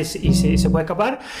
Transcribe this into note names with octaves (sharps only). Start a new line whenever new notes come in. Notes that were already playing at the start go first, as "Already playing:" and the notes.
C2 E3 F#3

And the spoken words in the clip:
y, se- y se, se puede escapar,